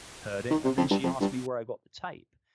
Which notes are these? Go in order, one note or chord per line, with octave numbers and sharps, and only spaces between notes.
D#3
C3
F2
G2
F2
G2